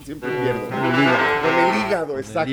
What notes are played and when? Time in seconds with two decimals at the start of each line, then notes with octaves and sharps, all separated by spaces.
0.22 B2
0.71 C3
0.82 E3
0.94 E3
1.06 F3
1.12 C3
1.18 D3
1.43 C3
1.67 A2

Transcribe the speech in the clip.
siempre pierdo. Con el hígado. Con el hígado, exacto.